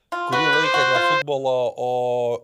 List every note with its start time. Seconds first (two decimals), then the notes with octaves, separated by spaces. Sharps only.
0.12 F4
0.33 F#4 B4
0.53 G4
0.64 C5
0.74 F#4
0.95 F4